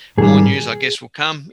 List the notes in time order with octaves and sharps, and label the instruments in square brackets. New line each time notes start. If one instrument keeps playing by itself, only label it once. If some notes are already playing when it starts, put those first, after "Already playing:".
[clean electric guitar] G#2 D#3 G3 G#4